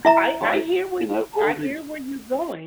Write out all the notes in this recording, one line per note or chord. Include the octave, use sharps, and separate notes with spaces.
E4 E5 A#5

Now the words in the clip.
I, I hear where you, know, I these, hear where you're going.